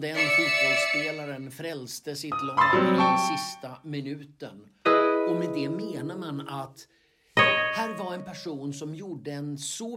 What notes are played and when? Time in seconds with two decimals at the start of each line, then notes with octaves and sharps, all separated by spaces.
0.14 D5 E5 E6 C#7
2.32 D#6
2.57 B5 C6 D#6 E6 A6
2.73 F#3 G3 C4
2.98 G5 A5 C#6
4.85 E4 G#4 B4 D#5 D#6
7.37 C#5 D#5